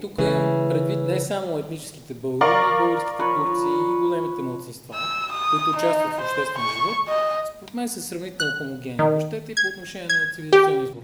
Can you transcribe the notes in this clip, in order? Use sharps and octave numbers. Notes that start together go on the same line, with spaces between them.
C#3 E3
A#4 D5 F5 C#6
F3 B4 C#5
E6
D#6
D#4
C5
C#6
D#5
F#6
D#3
G#6
G#6
G4